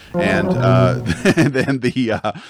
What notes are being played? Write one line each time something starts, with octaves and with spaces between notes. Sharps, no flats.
F3
G#3
F3
F#3
B2